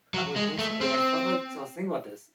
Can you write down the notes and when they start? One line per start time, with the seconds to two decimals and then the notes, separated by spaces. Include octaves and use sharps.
0.14 F#3
0.36 G#3
0.59 A3
0.81 C4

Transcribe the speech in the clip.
I would think so. Like I felt like so I was thinking about this.